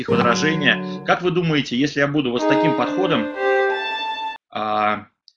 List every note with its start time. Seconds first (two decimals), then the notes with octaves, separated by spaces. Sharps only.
0.08 D3 F#3 A#4
2.39 D#4 G#4
2.82 D4 C5
3.34 G4 C5
3.71 A5